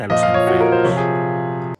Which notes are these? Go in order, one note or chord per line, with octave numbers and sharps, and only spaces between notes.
A#2 F3 D#5
F5
C#5
F#4
A#4
C5
C3 F3 C#5
G#4